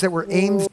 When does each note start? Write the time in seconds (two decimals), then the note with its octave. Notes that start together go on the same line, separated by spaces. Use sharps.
0.26 G3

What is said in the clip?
that were aimed